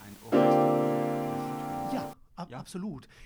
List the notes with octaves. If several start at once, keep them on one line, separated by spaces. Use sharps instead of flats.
D3 A#3 C4 D4 F4 G4